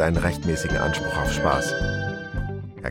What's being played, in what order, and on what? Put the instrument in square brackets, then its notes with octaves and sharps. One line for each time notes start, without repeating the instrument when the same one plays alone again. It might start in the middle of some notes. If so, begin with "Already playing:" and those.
[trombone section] D#3 E3 [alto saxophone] C#5 [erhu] G6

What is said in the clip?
einen rechtmäßigen Anspruch auf Spaß. Er